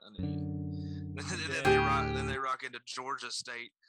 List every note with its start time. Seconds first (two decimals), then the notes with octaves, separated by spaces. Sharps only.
0.19 F#2 D3
1.65 D2 A2 D3 G4 G#4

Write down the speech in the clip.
I knew you. Then, then they rock. Then they rock into Georgia State.